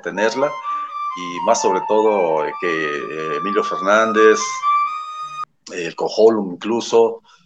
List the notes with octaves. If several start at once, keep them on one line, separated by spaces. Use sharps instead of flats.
A#5
C6
D6
D#6
D6
C6
C6
A#5
A5
A#5
A5
G5
A#5
A5
D6
D#6
D#6
D6
D#6
D6
D6
C6
D6
D#6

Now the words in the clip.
tenerla. Y más sobre todo eh, que eh, Emilio Fernández, el Cojolum incluso.